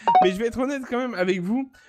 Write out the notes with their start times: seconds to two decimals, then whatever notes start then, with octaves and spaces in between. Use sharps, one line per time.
0.07 A#5
0.15 F#5
0.22 D#5